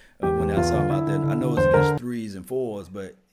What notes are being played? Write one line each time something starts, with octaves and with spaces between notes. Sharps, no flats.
E2 G4
E2
E2 F4
D3
D3 E4
D3
D3
D3
E2 C5
D3 A#4